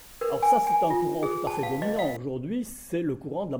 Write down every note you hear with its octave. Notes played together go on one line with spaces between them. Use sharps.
A#4
G#5
G#5
F4
G#4
A5
F5
D#5
F5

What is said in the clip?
Alors, ça, c'est un courant tout à fait dominant aujourd'hui, c'est le courant de la